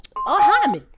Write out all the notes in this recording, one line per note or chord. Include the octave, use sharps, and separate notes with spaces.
C6
E6
G#5